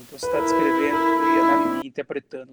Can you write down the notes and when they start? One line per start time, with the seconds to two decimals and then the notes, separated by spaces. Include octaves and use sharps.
0.23 B4
0.35 E4 A#4
0.50 B4
0.83 A4
0.93 E4 A#4
1.22 E4 A4
1.36 D#4
1.51 D4
1.65 C4